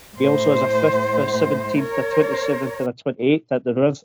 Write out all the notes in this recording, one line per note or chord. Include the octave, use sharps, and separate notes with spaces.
A2 C5
A#4 C#5